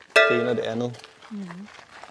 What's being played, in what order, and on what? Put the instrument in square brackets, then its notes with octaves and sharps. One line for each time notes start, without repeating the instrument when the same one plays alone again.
[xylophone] A4 D5 E5 F6 B6 D#7